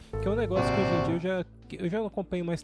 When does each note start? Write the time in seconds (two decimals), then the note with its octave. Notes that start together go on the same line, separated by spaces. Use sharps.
0.13 G#1 A4
0.56 A#1 C3 F#4 C5 D5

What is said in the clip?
Que é um negócio que hoje em dia eu já, eu já não acompanho mais